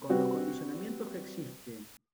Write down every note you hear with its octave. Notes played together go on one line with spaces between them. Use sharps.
G3 C4 F#4 B4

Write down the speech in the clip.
los condicionamientos que existen,